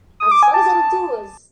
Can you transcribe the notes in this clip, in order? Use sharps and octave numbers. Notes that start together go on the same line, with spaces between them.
D#6
D6
G#5
A5